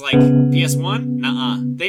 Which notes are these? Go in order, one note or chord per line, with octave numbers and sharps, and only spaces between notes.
C#3 B3